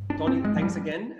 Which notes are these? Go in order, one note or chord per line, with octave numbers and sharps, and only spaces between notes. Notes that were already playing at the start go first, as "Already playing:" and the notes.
Already playing: G2
D4
C4
G#3
F3
G3